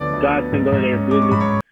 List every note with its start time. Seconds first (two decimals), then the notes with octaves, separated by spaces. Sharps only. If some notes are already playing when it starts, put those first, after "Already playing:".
Already playing: D2 D3 F3 B3 C#5 D5 D6
0.13 D2
0.33 B3
0.52 G#2
0.72 G#2
0.93 C#4
1.11 G#3 D6
1.22 C#6
1.31 G#2 B5
1.40 C#5 C#6